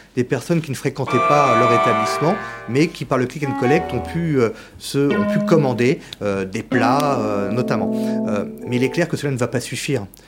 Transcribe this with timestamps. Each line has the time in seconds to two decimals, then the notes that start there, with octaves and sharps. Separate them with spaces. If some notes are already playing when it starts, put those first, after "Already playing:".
1.07 D#3 F3 E5 D6
1.44 A2 G3 F#5
2.06 A#2 G4
3.44 C#4
3.63 F#4
3.77 E2
5.10 G#3
6.72 C4 D#4 F#4
7.08 G#3 C#4
7.45 B2 A3
8.61 B3 G4 A4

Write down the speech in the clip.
des personnes qui ne fréquentaient pas leur établissement, mais qui par le click and collect ont pu, euh, se, ont pu commander euh, des plats notamment. mais il est clair que cela ne va pas suffire.